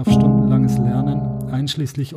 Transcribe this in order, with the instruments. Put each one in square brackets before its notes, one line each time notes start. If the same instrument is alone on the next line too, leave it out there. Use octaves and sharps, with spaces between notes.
[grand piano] C2 G#3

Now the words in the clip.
auf stundenlanges Lernen, einschließlich